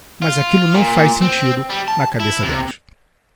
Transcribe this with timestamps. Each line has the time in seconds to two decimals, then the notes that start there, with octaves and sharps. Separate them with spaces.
0.22 F4
0.75 A#2
1.22 C4
1.70 G3
1.88 A5
2.20 E4
2.43 C3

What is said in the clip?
mas aquilo não faz sentido na cabeça delas.